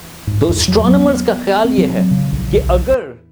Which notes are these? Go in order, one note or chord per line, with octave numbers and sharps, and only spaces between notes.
G#2
E2
F#3
B3
C4
F#3
C#3
A#1
B1